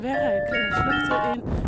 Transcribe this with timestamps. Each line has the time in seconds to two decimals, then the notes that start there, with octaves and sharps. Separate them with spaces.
0.13 D5 F5 A6
0.51 F6 G#6 A#6 C#7 F7
0.71 F#5 E6 F6
0.89 D4 F6 A6 A#6 E7 G7
1.11 D#5 G#5 C6 C#6 F#6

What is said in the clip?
werk, uh, vluchten in